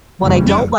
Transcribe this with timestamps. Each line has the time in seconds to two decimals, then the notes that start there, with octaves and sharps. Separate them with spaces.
0.22 F#1 F2 C#3 E3 G3